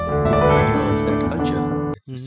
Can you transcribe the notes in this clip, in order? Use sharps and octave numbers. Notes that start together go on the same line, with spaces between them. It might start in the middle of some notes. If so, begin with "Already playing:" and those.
Already playing: E1 D5
D2 D3
E1 E5
D5
D2 D3 B4
A4
A2
A3 D4
A2
A3 D4
E2
D3 B3 D4
E2
D3 B3 D4